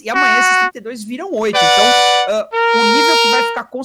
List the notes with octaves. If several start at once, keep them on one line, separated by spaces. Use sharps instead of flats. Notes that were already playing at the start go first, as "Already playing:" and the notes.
F#4
B4 D5 F#5
A#4